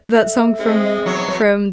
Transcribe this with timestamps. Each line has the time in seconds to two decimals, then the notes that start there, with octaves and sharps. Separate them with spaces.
0.18 A4 E5
0.60 G#3 C4 D#5
1.06 B2 F#3 C#5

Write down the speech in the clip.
that song from from